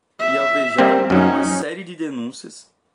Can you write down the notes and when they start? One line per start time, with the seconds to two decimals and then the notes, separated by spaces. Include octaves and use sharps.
0.20 E5
0.78 G3 A#3 C4
1.10 F#2 F#3 C#4 D#4